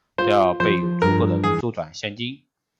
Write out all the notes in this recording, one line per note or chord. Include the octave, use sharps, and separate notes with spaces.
F4 C5
F3 C5
G2 A#4
E3 G#4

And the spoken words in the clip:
都要备有足够的周转现金，